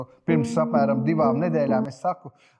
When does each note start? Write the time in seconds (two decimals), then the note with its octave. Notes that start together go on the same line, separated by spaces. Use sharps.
0.29 A#3
0.75 A3
1.22 A#3
1.69 A3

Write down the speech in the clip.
pirms apmēram divām nedēļām, es saku